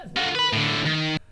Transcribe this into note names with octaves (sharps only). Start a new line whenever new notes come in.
F4 F#4
B4 B5
A2 D3
D#3